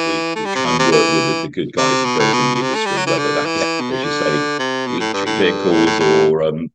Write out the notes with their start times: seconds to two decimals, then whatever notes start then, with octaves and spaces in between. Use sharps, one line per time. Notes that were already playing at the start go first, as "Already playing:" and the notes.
Already playing: E3
0.36 A3
0.45 G3
0.55 C3
0.65 B2
0.79 C3
0.92 E3
1.78 C3
2.05 B2
2.20 A2
2.33 B2
2.55 B2
2.62 C3
2.75 A3
2.86 G3
2.97 F#3
3.07 E3
3.18 D3
3.46 E3
3.81 B2
3.91 C3
4.03 D3
4.59 C3
4.87 B2
5.00 A2
5.14 G2
5.26 A2
5.43 G2
5.72 A2
5.86 A2
6.00 A2